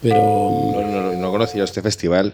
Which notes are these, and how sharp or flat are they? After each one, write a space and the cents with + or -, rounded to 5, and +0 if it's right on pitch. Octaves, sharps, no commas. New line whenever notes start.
A4 +0 C5 +0 F#5 -45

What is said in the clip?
pero No, no, no conocía este festival.